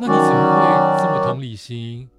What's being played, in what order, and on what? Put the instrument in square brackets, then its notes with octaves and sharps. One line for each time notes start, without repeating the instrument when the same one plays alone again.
[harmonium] D#3 F#3 C#4 F#4 D5